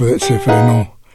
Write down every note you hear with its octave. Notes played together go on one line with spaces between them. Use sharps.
G4
D#4 G#4 B4 F5 F#5 A#5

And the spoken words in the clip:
se frenó